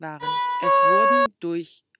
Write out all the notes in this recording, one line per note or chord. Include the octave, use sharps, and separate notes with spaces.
B4
C#5